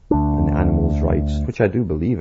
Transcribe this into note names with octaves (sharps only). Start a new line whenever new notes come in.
D2 D4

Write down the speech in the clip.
and animals' rights, which I do believe